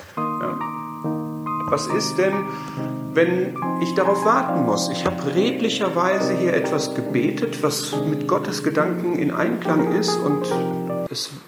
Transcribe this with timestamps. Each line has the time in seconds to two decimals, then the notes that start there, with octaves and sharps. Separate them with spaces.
0.17 D#3 A#3 D#4 C6 D#6
0.61 A#5 D6
1.04 D#3 A#3 D#4
1.46 C6 D#6
1.90 C3 D#3 G#3 C4 D#4 A#5 D6
2.33 A#5 D6
2.77 C3 D#3 G#3 C4 D#4
3.56 D6
3.62 F3 C4 D#4 G#5 C6
4.01 A#5
4.05 G#5 C6
4.22 G#5
4.35 G5
4.48 F3 C4 D#4 D5 F5
5.35 C3 G3 C4 D#4
6.12 D#5
6.20 C3 G3 C4 D#4 A#4 D5
6.64 G4 A#4
7.06 C3 D#3 G#3 D4
7.93 C3 D#3 G#3 D4 G#4
8.79 F3 A#3 D#4
9.65 F3 A#3 D#4 G4
9.79 A#4
9.87 G#4
10.08 G#4
10.30 G#4
10.42 C5
10.51 C3 F3 C4 D#4 G4 A#4
10.90 D5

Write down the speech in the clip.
Ja. Was ist denn, wenn ich darauf warten muss. Ich habe redlicherweise hier etwas gebetet, was mit Gottes Gedanken in Einklang ist und es